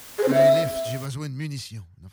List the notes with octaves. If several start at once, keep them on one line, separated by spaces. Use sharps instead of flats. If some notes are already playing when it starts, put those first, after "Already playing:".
G#4
C5
C4
E5